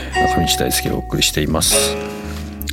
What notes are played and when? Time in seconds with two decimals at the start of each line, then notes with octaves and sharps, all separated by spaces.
0.13 F#4 A#5 B5
1.71 G#2 E4 C#5 D#6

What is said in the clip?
中道大輔がお送りしています、